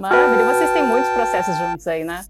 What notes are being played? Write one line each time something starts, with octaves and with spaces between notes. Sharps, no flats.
F#4 B4 G5 A5 F6